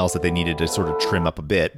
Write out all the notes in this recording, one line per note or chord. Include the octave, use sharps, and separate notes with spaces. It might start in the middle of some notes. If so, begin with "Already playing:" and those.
Already playing: D3 C5 E5
B2 G3
D3 F3 A3 B4
A4
G4
A2 E3 G3 A4